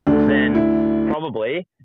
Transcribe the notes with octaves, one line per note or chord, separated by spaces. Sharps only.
D2 D3 D4
E4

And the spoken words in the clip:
than probably